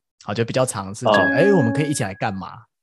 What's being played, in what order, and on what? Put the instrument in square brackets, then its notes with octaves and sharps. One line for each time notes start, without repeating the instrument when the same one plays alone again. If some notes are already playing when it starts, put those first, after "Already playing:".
[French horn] C#4 [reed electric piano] G#6